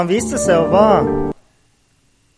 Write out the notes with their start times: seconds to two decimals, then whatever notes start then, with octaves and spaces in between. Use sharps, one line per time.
0.18 D2
0.35 D5
0.44 D3 G3 A#3
0.53 D5
0.71 D2 A#4
0.89 A4
0.98 D3 G3 A#3
1.07 G4